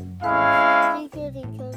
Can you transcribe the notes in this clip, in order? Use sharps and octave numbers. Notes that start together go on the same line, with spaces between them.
G#3 C#4 E4 F5